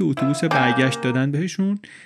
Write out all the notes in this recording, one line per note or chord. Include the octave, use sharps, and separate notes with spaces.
E4 F4 E5
C#3 A#3 C#4 G4 G#5 G6